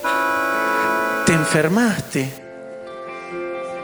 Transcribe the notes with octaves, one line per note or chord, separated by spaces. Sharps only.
C#4 E4 B4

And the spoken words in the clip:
Te enfermaste